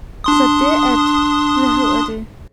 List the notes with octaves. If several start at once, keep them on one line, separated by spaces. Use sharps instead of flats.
D4 C6 D#6